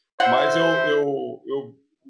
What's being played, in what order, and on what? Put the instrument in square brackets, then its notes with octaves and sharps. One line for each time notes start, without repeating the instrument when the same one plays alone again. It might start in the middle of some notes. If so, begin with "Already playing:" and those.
[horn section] E4 C5 [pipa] F#5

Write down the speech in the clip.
Mas eu, eu, eu